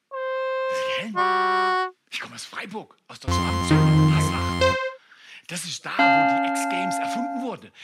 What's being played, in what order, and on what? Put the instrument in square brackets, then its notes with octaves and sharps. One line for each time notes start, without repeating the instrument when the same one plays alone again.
[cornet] C5
[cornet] G3 [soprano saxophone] F#4
[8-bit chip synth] F2 C6
[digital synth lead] D#3
C5
[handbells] C#4 F5 A5 F6 G6